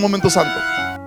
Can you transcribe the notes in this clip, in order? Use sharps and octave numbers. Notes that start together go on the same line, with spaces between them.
E4 F4 F5 F#5